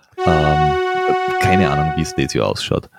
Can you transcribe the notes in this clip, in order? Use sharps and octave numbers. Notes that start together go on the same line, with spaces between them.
F#4 F#5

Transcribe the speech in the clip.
Ähm, keine Ahnung, wie es das Jahr ausschaut.